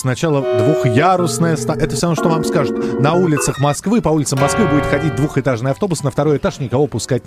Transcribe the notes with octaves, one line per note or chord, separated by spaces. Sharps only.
F#4 D#5
B2 A#3 G#4 A4
A3 A#3 C#4 F4 F#4 A#4
C#3 D4 A#4
F4 G4 G#4 B4 A5
D#6 A#6
A1 E2 D3 F#3 A#3 G4 C#5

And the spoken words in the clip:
Сначала двухъярусная... Это все равно, что вам скажут. На улицах Москвы, по улицам Москвы будет ходить двухэтажный автобус, на второй этаж никого пускать